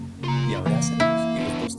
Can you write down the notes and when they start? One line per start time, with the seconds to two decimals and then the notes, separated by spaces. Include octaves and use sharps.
0.24 F4 A#5
0.66 E3 A#3
1.00 E4
1.39 D3 B3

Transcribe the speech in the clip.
Y abrázalos y los dos